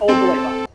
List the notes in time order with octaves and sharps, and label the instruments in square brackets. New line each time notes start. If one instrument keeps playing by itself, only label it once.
[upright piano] C4 [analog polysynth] A4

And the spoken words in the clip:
Old delay box.